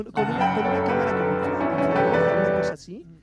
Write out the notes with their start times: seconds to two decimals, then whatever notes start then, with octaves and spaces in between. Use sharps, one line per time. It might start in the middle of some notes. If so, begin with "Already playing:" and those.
0.17 F#1 F#5 A5
0.36 F#3
0.41 G5 B5
0.53 F#3
0.65 A4 C#5
0.71 F#2
0.89 F#1 G4 B4
1.06 F#3 F#4 A4
1.24 F#3
1.42 F#2 D4 F#4
1.60 B2 C#4 E4
1.78 E2 C#4 E4
1.91 A4
1.95 E2 G4 B4
2.13 E2 B4 D5
2.32 G3